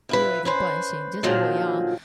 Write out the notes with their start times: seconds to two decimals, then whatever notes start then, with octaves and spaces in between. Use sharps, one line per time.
0.09 F2 E4 B4
0.45 C#4 B4 C5
1.23 A#2 D3 D#3 F3 F#3